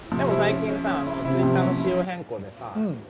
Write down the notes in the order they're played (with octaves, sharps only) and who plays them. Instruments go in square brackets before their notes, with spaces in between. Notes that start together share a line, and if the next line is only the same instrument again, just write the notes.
[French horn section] C3 [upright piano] F3
[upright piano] E4
C#4
C#4
C#4
E4
[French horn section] C3 [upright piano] E4
[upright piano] F3
C#4
E4